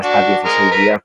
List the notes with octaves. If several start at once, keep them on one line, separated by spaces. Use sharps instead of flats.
D4 F#4
G#3 A#4 A#5
A#4 B4 A#5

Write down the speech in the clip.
estar 16 días